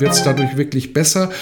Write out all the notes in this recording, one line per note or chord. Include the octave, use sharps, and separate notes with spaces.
C#3 F3 D#5
G5
G#5
G5